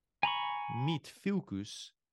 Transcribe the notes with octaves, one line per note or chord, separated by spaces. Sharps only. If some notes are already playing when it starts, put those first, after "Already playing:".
G#5 A#5 B5 C#6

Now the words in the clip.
mitt fokus,